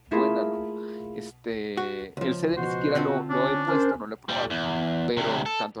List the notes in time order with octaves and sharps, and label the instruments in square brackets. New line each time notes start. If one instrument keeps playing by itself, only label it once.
[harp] A3 A#3 E4 F4 G#4 A#4
[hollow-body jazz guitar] F#4
C#2 F3
[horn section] B2 F#4 [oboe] C5
[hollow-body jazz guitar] D3 C4 F4
[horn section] C#4 [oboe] D4
[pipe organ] C#4 A#4 [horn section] C5
[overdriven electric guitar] A#2 G3
E2
D2 C3
A4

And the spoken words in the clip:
buena, ¿no? Este, el CD ni siquiera lo, lo he puesto, no lo he probado, pero tanto